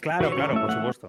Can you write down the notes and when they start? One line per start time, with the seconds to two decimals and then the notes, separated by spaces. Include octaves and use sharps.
0.20 E3 F#4
0.32 C#5
0.37 C#4
0.52 A3 E5
0.68 A3 F#5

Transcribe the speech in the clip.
Claro, pero- claro, por supuesto.